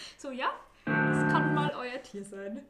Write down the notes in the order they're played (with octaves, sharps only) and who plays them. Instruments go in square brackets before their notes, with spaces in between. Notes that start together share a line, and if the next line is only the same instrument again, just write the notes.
[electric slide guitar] D#3 F#3 A3 C#4 D4 C5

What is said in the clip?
so, ja, das kann mal euer Tier sein.